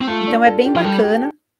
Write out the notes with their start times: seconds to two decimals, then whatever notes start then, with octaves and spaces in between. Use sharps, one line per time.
0.01 C4
0.07 A3 F4
0.27 D4
0.46 A4
0.65 G4
0.76 F3
0.84 G3 A4
1.03 G4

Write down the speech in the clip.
Então, é bem bacana